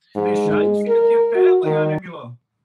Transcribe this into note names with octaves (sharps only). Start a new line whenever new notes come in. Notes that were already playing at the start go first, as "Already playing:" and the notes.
G#2
G#3
A#4
F#4
D#3